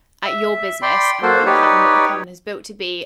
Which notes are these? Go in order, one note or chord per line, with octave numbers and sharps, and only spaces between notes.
E5
D5 G5 B5 C6
A#3 F#4 A4 C5
D#4 G4 B4 C#5 D5